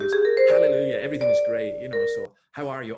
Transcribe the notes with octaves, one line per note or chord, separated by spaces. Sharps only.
G4
G#4
A#4
C5
D5
D5
A#4